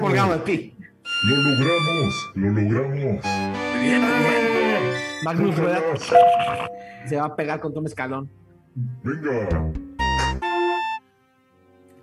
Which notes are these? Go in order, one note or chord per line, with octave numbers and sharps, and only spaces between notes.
F6
D6
G2 G#5
B3 D4 D5
F#4 C5
A6 B6
B4 F5
D#2
C#4
C2 A#5
F4 A5